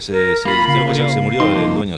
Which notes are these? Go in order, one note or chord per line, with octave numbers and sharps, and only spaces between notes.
A#4
A#3 F4 B5
C#3 F5
F2 C4 D#4 C6
C2 F3 A#3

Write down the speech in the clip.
se, se- creo que murió. se, se murió el dueño,